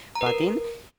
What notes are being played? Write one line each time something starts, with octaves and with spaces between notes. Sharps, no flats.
A#5
B4
A#4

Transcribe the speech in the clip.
patint,